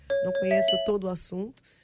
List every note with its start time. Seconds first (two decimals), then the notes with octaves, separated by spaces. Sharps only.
0.10 C#5
0.35 C#5
0.51 E5
0.68 F#7